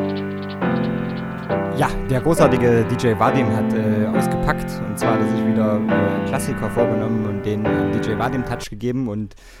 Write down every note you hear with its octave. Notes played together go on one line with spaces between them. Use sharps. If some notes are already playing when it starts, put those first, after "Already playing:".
Already playing: G2 D3 G3 D4
D2 C3 F3 B3
G2 E3 G3 D4
F2 E3 G3 B3 D4
B2 A3 C4
C3 F3 C4
B2 A3 C4 E4
G2 E3 B3 D4
B2 G3 D4
E2 D3 G3 B3 D4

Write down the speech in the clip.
Ja, der großartige DJ Vadim hat äh, ausgepackt und zwar hat er sich wieder äh, Klassiker vorgenommen und denen einen DJ Vadim Touch gegeben und